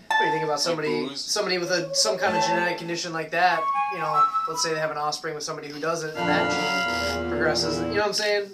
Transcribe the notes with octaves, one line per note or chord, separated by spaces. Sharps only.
A5
C#5
A3 G4 G#5 A5
C#6
G#5
C#6
E6
E6
B5
F2 A#2 D4 F5 B5
F#3
E2 A#2
E4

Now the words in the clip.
But you think about somebody booze? somebody with a some kind of genetic condition like that. You know, let's say they have an offspring with somebody who doesn't, and that gene progresses. You know what I'm saying?